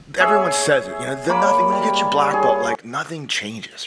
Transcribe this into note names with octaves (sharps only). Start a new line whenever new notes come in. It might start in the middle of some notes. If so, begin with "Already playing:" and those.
G#4 C#5 E5
A#3 C#5 B5 D6
G3
G#4 C#5